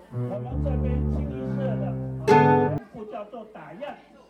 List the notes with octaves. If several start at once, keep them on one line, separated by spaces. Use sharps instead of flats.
B2
D2
C2 C3
G#2 D3 B3 G#4 A4